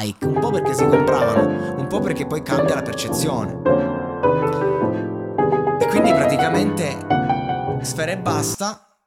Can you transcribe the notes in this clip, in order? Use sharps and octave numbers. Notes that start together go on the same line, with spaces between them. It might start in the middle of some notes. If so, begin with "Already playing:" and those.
G1 F2 C3 D#3 G4
G#4
G4
G#4
G1 F2 D3 G3 B3 A4
A#4
C5
D5
G2 D3 F3 A3 C4 C#5
D#2 C#3 F#3 B3
F2 C#3 E3 G3 C#5
D5
C#5
F1 D#2 C#3 F3 A#3
F2 D3 F#3 A#3 C#4 C5
E2 C3 D#3 B4
A4
G4
A2 F3 A3 C4 D#4
E2 C3 D#3 G3 B3 G#4
G#4
G#4
A#4
F2 C#3 F#3 B3 E4 D#5
F5
E5
D#5
F#5
G2 E3 G#3
D2 C3 F3 A#3 F#5
G5
F#5
C#2 B2 G#3
A#1 A2 E3 G3